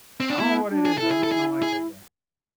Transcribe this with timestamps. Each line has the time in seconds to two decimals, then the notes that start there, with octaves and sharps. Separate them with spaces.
0.20 C4
0.30 D4
0.39 B3 E4
0.70 D4
0.85 G#4
0.98 E4 A4
1.11 G#4
1.23 A4
1.32 G#4
1.63 G#4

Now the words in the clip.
I don't know what it is. I just don't like that guy."